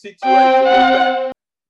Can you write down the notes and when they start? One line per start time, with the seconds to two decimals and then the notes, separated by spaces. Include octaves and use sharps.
0.23 C4 G5
0.67 F#5